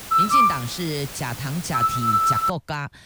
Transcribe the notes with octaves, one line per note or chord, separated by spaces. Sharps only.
E6
D6
E6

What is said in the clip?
民进党是假糖假体假国家，